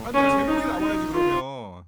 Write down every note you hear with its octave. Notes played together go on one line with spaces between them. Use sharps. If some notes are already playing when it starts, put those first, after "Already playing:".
C#4
D#4
D#4
F4